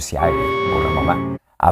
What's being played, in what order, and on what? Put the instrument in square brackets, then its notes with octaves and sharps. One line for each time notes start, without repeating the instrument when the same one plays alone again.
[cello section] A#2 C#3 C#5 [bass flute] G4 [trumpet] C#6
[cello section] F#2 A2 C3
[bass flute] C#4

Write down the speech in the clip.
siège pour le moment à